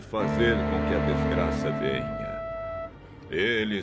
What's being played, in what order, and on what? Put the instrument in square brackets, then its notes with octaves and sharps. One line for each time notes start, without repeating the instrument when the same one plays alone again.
[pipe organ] D2 A#4 E5 [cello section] D3 A3 C4
[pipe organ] E5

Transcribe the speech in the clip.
fazer com que a desgraça venha. Ele